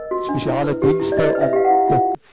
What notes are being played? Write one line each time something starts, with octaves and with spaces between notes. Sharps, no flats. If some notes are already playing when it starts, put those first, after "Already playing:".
Already playing: A#4 D#5
F#4
D4
E4
B4
G4
E4
D5
E4 D#5
B4
E5
G4 F5
F#5
E4
F4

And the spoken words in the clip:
speciale dienste om te